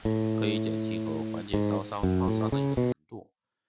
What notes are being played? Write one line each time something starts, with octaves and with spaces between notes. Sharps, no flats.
A2
G#2
F#2
A2
C#3
B2